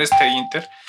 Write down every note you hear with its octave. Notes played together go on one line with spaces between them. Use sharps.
G5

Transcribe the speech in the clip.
este inter.